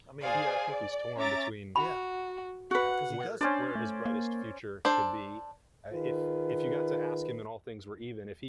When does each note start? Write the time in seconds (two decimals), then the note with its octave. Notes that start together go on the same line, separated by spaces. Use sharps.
0.23 G#4 C5 D5 F5 G#5
0.70 D5
1.18 C#4 E5 A#5 D6 A6
1.76 F#4 B5
2.71 F#4 B4 F#5
3.41 C#4 D4 C5 D5
3.75 A3
4.06 A#3
4.85 D4 A4 C5
5.93 D#3 F4 G#4 B4